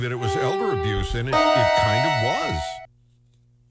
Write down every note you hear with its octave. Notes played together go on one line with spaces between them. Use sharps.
G4
D#4 E5 F#5 A#5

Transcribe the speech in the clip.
that it was elder abuse, and it, it kind of was.